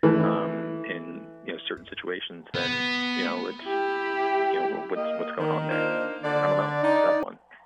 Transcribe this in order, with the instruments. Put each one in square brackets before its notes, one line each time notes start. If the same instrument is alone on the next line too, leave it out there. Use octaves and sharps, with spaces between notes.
[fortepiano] E3 A3
[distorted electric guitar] B3
[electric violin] E4 G4
[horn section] A#3 D#5
D#3
A#3 D4 D#4 F4 C5
D3 D5
D#4 D5